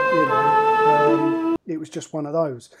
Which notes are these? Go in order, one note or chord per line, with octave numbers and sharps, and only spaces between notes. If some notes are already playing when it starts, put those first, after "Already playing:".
Already playing: C5
A4
E4